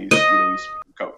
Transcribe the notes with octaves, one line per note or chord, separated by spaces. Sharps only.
D#5